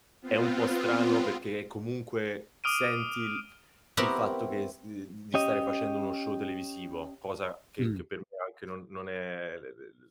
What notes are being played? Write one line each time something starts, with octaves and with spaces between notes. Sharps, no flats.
B3 C4 F4
D6 D#6 F6 D7 D#7
B3 C4 E4 F#4 G4 A#4
C#4 G4 D#5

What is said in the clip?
è, un po' strano perché comunque senti il, il fatto che, di stare facendo uno show televisivo, cosa che, mm. che per me anche non, non, è